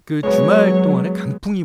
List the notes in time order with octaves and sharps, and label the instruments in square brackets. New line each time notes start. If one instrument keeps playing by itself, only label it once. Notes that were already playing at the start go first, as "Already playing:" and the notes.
[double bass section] F#3 [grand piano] G#3 B3 [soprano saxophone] C#5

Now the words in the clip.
그 주말 동안에 강풍이